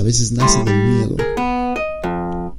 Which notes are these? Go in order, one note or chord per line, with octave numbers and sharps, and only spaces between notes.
A2 G3 C6
G3
G#4 A#4
B3
D#5
F2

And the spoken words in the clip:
a veces nace del miedo.